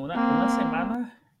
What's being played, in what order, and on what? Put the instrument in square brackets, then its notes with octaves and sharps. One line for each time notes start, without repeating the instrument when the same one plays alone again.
[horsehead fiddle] A#3 C4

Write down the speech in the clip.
Una, unas semanas